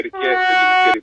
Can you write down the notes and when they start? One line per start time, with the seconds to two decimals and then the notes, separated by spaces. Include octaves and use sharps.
0.16 F#4